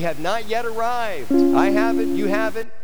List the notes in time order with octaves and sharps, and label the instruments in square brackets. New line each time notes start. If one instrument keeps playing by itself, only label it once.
[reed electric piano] C#4 F4